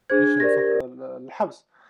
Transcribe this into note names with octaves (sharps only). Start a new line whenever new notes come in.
D4 G#4 C5 G#6
G4 A#4 D5 A#6